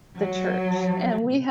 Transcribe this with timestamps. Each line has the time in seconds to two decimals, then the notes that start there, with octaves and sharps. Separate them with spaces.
0.17 F#3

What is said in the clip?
the church, and we mm-hmm.